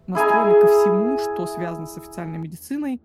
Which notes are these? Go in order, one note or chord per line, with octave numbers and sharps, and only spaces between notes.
E4 G#4 G#5 A#5